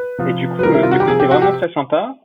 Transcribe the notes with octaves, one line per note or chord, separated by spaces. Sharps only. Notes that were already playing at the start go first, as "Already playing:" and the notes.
Already playing: B4
C3 F3
B4
C3 D#3 G3 A#4
E4
F4
F#4
G4
C3 F3 G#4
G4
F#4
G4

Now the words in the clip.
Et du coup, euh, du coup, c'était vraiment très sympa.